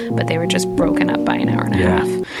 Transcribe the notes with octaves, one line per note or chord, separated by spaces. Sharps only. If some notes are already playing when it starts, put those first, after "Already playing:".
Already playing: A#3
A#2
F#3
D4
A#3
A#2
F#3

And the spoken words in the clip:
but they were just broken up by an hour and a Yeah. half.